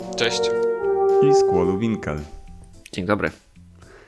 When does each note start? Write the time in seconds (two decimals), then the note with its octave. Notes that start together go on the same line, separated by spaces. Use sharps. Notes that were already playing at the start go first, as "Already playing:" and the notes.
Already playing: A#2 F#3
0.24 A#4
0.80 G4